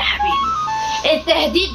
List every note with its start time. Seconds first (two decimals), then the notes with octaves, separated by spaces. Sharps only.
0.19 G#5
0.31 C#6
0.43 E6
0.55 D#6
0.67 A5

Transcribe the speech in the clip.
حبيبي. التهديد